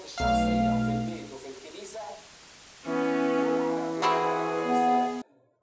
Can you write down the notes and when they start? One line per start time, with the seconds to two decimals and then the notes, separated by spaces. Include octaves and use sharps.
0.18 B1 A3 F5
2.86 E3 B3 C#4
4.02 C4 E4 F#4 G#4
4.62 B3